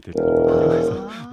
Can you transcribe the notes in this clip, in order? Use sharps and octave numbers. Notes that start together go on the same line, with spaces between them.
E1 A#4